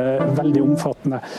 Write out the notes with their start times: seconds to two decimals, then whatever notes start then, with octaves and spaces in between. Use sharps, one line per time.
0.19 E3 D4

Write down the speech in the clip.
veldig omfattende.